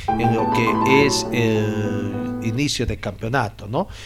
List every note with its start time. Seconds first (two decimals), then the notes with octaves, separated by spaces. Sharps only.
0.08 A2 G5
0.23 G5
0.37 B3 A5
0.52 B5
0.67 A2 C6
0.75 B5
0.81 A5
0.89 B5
0.97 F#3
1.25 A2
1.55 A2
1.84 B3
2.13 B3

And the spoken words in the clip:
en lo que es el inicio de campeonato, ¿no?